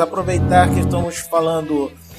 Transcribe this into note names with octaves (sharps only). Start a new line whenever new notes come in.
F1 F#2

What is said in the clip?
Aproveitar que estamos falando